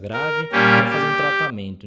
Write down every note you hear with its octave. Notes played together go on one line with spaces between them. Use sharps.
A#4
A#2 G3 A#3 C#4 G4
G4